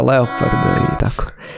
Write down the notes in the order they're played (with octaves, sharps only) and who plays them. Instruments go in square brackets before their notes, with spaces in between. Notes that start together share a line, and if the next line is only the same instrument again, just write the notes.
[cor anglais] C#4 [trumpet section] E4 B4 F#5